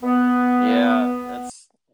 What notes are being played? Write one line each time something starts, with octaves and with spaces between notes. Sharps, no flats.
B3